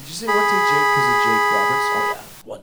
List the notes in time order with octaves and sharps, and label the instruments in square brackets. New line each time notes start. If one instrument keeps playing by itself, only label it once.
[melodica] G#4 B5